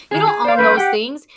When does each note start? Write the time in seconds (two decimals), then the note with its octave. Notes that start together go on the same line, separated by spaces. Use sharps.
0.11 D#3 G#4
0.27 G#4
0.44 C5 D5 F5
0.58 G3 A#3 C#4 B4 G6
0.77 G4 F#5 G5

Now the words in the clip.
You don't own those things.